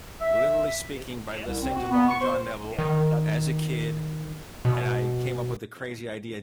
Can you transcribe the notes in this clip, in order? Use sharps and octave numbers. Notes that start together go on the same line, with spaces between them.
E5
C2
C4
F#4
B3
C#6
C5
D#3
B2